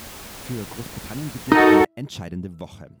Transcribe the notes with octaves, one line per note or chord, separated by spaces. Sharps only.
D#4 F#4 A4 A#4